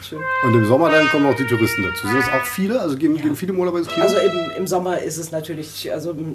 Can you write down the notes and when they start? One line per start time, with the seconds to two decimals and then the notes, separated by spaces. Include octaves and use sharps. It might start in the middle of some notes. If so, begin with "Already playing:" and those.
0.16 C5
0.87 D#4
1.23 A#4
2.04 B3
3.87 E5